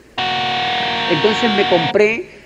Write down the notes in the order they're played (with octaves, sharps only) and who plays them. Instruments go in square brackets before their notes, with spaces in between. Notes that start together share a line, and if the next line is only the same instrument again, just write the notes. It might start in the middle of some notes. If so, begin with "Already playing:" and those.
[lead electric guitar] A#3 F#4